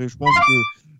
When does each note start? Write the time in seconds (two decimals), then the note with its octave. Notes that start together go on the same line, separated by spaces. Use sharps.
0.25 B5
0.30 C6
0.36 F5
0.42 D6